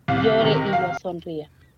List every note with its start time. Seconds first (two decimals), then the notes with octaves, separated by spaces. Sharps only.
0.08 C2 F5
0.40 C3 D#3
0.73 F5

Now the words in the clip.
llore y yo sonría.